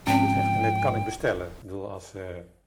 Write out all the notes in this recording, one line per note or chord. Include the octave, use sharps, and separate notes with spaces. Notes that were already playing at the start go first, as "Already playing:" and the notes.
G#2 F3 C4 C#4 G5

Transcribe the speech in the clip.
Het is echt... En dat kan ik bestellen, ik bedoel, als, uh,